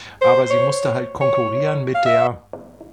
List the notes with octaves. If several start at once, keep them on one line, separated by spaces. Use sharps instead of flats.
C5
C#5
C#5
F5
E5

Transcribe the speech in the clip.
Aber sie musste halt konkurrieren mit der,